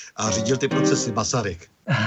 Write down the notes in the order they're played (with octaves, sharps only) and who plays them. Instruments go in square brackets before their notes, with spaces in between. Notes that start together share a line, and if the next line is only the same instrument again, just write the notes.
[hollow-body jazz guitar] F#2
D#3 G3 C4